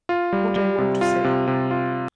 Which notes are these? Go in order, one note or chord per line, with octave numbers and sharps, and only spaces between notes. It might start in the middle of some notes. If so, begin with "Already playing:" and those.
F4
G3
G3
C3
F4
C3
C3
F4